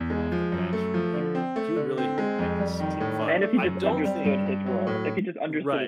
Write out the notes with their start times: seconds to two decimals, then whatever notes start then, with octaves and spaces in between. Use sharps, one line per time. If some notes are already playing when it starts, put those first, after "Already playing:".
Already playing: E2
0.10 G#3
0.32 F3
0.52 F#2
0.73 A3
0.94 F3
1.13 D3
1.35 C4
1.56 A3
1.76 D3
1.98 C4
2.18 G#3
2.39 F2
2.59 G3
2.80 D#3
3.00 A2
3.21 D4
3.42 A3
3.63 F#2
3.84 C4
4.04 G3
4.25 G2
4.46 G2
4.66 F#3
4.87 A2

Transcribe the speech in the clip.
off the bench, he would he would really make this team fun. And if he I just don't understood think- his role, if he just understood Right.